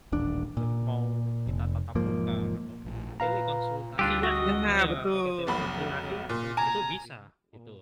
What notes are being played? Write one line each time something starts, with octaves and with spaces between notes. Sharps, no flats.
D#1 A1 D4
A#2
F1
E1 G#2 F3 A#3
A#1 A2
A#2 B4 F5 A#5
D2 D3 G3 D4 F4 G4 E6 F#6
F#4 D#5
F1 B1 B5
A#2
G#5 A#5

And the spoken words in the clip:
le- mau kita tatap muka atau telekonsultasi ya sekarang Nah, ya, betul, betul, telekonsultasi betul, ada telekonsultasi. bisa, Oh, itu.